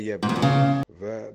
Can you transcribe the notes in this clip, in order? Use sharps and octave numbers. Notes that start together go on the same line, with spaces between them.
G#2
F2
E2
C#3